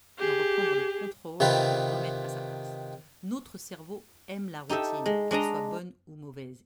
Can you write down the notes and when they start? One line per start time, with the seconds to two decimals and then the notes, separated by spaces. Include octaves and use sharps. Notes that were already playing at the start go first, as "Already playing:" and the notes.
0.18 G4 G#4
1.40 C3 D#3 F4 B4
4.69 D#4 G4 A4 E5
5.06 G#3
5.31 G#3 D4 D#5 A#5